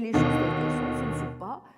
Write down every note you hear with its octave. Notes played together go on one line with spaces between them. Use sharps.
D#2 B2 D3